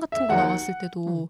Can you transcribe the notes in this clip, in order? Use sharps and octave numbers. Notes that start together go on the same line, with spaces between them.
E5
D#2 D#3 F#3 F#5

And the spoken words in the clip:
같은 거 나갔을 때도